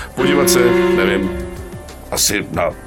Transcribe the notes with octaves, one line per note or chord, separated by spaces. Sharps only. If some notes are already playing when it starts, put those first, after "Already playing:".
F#3 F4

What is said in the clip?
podívat se, nevím, asi na